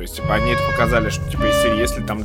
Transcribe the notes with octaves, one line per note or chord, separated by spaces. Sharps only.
G#1 F#2 C#3 E3 C#5
G#1 F#2 C#3 E3
C#2 B2 G#3 C#4 D5
B2 G#3 C#4